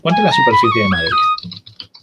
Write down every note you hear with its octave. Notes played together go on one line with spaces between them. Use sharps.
G#5
A#5
B5
D#6
C#6
G#6
D#6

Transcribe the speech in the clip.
¿Cuánto es la superficie de Madrid?